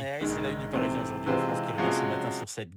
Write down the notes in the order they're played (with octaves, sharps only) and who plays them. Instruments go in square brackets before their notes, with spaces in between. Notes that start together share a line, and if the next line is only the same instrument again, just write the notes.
[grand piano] A#1 G#2 D#3 G#3
C3 E3 A3 C4
C3 E3 G#3 C4 F4
C3 F3 G#3 C#4 F#4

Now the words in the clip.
Eh c'est la une du Parisien aujourd'hui en France qui revient ce matin sur cette